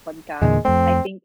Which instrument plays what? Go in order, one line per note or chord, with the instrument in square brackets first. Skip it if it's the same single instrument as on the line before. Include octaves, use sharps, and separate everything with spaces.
[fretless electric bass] E2 A#2 D3 [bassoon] G#3
[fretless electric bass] F2 A3 [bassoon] C4